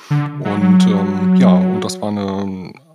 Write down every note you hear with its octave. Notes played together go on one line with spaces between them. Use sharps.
D3
F#3
F#3